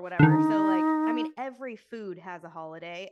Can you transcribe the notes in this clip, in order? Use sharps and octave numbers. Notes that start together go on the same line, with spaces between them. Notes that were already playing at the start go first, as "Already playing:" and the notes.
D3 D#3 D#4